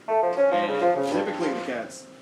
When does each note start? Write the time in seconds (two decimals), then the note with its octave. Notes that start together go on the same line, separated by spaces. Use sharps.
0.09 A3
0.23 F3
0.38 C#4
0.52 F3
0.67 C#3
0.81 F3
0.96 C#3
1.11 G2
1.25 G2
1.40 F3